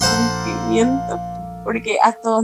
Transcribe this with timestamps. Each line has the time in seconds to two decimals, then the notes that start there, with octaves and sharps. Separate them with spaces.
0.01 A#1 A#3 A4 C5 F#5 C6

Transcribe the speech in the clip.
sentimiento, porque a todos